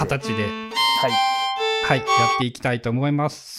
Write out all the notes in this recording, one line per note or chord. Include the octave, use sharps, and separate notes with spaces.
A3
A#5 C6
G5 C6
A4
G4 C#6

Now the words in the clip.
形ではい。はい、やっていきたいと思います。